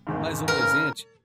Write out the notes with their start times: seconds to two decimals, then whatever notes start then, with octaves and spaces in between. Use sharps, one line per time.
0.07 G#1 E2 G#2
0.48 A#4 B4
0.59 F#1 C#3 F6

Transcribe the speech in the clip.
mas o presente